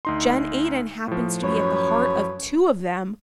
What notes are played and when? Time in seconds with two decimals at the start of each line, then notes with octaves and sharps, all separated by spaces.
0.05 D2 D#4 C6
1.08 A2 F3
1.43 F#2 B4 C#5